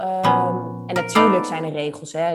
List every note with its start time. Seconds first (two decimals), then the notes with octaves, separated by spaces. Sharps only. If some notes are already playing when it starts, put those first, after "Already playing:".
0.23 A#2 F3 B3 C#4
0.96 A#4
1.15 B3 D#4 A4 D5 F5 G5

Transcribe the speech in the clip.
Um, en natuurlijk zijn er regels, hè?